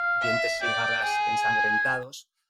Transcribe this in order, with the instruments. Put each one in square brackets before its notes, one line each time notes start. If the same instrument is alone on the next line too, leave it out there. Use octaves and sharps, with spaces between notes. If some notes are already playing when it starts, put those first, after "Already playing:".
Already playing: [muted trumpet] F5
[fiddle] E5
[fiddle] D5 [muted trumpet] G5
[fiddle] G#4
[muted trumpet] G#5